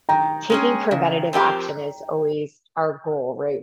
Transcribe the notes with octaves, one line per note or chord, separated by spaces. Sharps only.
D#3 G5 A#5
G#3 C#4 G#4
C#3
F3 C4 G4 A#4